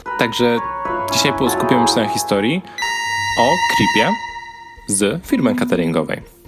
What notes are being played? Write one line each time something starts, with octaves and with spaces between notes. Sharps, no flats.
A#4 B4
C#5
B4 C#5 E5 F5
C#4 E4
F#3 F4 A4
E4 G#4 G5
A#5 B6
B3